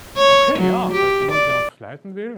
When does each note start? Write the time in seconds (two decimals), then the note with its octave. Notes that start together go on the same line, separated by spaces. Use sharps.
0.17 C#5
0.58 F#3
0.92 G4
1.31 D5